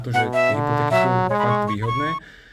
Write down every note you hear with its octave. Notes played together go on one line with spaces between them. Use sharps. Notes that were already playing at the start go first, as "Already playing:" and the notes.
B2 F#5
E5
D3
F#3 E5
G#3 C#5
B5
C#6
C#6
B5
C#6